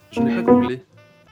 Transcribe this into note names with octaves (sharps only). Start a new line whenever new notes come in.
A#3
B3